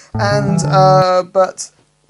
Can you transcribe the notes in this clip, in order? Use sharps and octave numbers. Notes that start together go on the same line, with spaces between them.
A2
C#3
E3
D3